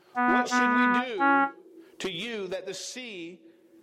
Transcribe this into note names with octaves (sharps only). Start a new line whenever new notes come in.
B3
B3
C#4